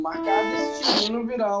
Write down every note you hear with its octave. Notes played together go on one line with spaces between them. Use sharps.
E4
A4
E4
E4
D4